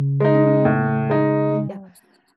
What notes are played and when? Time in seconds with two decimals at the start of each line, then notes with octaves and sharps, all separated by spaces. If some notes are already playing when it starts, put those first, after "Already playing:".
Already playing: C#3
0.20 G#3 D#4
0.65 A2
1.10 G#3 D#4